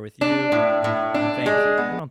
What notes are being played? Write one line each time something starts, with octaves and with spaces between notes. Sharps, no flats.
D4
A2
A2
D4
G#3
B3